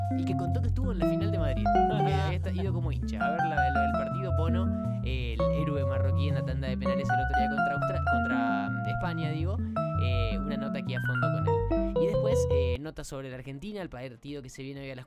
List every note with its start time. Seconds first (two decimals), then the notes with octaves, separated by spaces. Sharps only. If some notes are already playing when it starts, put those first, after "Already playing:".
Already playing: G2 F5
0.11 C4
0.30 C#3
0.47 F#2
0.66 G1
0.84 F#3
1.02 E3 E4 E5
1.21 G2
1.38 G#1
1.57 G#3
1.66 F5
1.75 F#3 F#4 F#5
1.93 D3
1.99 G4 G5
2.11 F2
2.30 F2
2.48 F#3
2.66 B2
2.84 C#2
3.03 A3
3.21 F#3 F5 F6
3.39 C#3 G5 G6
3.57 D#2 F#5 F#6
3.75 A3 F5 F6
3.94 F3 E5 E6
4.11 C3
4.30 F2
4.48 A#3
4.66 G3
4.85 A#2
5.03 C2
5.21 C2
5.39 E3 C#5 C#6
5.58 C#3
5.76 F#2
5.95 F#2
6.12 E3
6.31 C#3
6.49 D2
6.67 G3
6.85 F#3 C#5 C#6
7.04 A#2
7.09 F#5 F#6
7.21 C2
7.34 F#5 F#6
7.39 A3
7.58 F3 F5 F6
7.77 C#3
7.82 E5 E6
7.95 E2
8.07 F5 F6
8.13 A#3
8.31 C4
8.49 G3
8.68 A#2
8.86 A#2
9.04 E3
9.22 C#3
9.40 F2
9.59 A3
9.76 D#3 E5 E6
9.95 F#2
10.13 G1
10.31 G3
10.49 A3
10.68 F#3
10.87 B2
10.97 G6
11.04 B2 F#6
11.15 F6
11.22 D#3 E5 E6
11.41 G2
11.47 A#4 A#5
11.59 G1
11.71 E4 E5
11.77 G3
11.95 E3 B4
12.13 C3 C5
12.26 C5
12.32 E2 B4
12.50 E2 B4